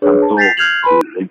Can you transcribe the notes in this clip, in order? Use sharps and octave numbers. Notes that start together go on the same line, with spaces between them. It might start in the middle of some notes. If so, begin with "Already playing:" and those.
D4 G#4 B4 C#5
A5
G6 A6 B6 C7 F7
F6 G6 G#6 C7 F7 F#7
B4 G#5 B5 C6